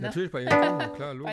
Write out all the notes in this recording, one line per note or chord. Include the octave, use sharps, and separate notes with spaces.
B3 D4